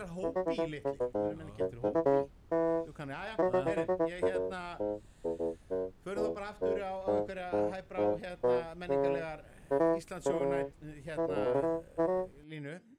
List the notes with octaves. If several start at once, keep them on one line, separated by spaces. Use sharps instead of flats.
E3
F#3
E3
E3
C#3
B2
G#2
F#2
G#2
E3
C#3
E3
E3
F#3
F#3
E3
E3
F#3
E3
F#2
F#2
G#2
E2
E2
F#2
E2
F#2
G#2
G#2
G#2
B2
C#3
C#3
E3
C#3
E3
C#3
E3
F#2
G#2
B2
C#3
E3
E3
F#3